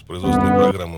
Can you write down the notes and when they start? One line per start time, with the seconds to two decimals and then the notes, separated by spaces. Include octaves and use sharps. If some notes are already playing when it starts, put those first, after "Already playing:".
0.23 G1 F#2 D3 G3 B3 C4